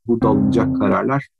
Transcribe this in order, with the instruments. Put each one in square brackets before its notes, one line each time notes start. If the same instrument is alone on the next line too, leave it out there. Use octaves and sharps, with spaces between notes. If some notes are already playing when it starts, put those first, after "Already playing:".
[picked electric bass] F2 C#3 C4